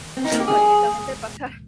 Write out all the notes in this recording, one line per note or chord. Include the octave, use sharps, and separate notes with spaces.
C4
D#4
A#3
G4
G#4